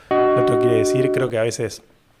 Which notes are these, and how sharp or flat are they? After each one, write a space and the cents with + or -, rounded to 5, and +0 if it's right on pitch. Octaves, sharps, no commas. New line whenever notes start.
D4 +0 F#4 +20 D#5 +0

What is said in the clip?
el otro quiere decir. Creo que a veces